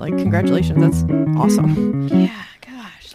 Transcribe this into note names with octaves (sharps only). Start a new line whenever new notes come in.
F#3 C#4
G#2
F#3 C#4
E2
D#3 F#3 C#4 E4
E2
D#3 F#3 C#4 E4
D#3
G#3 B3
D#3
G#3 B3
C#3
F#3 C#4 E4